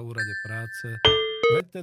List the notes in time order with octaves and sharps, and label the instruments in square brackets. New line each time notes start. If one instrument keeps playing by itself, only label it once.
[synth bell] G6 A6
[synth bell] A4 [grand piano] G7
[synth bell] A#4